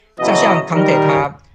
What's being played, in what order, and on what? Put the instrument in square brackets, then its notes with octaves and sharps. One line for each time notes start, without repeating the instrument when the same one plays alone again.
[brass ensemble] F#1 B2 E3 F#3 D#5
D#3 G3 A#4